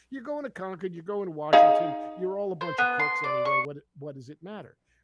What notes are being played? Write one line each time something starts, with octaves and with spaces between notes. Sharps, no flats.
D#4 G#4 F5
C5
B3
C6
D5
C#6